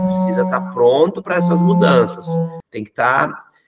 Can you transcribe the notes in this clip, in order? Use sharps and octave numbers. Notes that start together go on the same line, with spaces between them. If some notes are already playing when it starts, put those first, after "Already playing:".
Already playing: F#3
F3
E3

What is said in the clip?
Precisa estar tá pronto para essas mudanças. Tem que estar tá